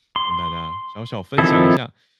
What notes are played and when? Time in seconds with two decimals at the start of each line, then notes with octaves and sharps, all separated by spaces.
0.16 C6
1.38 D#3 F3 C4 E4 A4